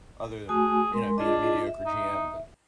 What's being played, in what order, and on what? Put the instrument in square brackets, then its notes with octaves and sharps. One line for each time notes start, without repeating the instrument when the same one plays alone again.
[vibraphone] A3 F#4 G#5 [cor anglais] G#4
[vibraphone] G#3 A#4 C6
[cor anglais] D4 [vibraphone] F4 G#4 D#5
[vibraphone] E5
[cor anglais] D#4